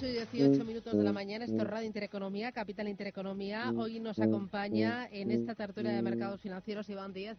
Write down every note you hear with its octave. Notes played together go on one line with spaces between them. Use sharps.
C#3
G#2
A2
A#2
A2
A2
A#2
A#2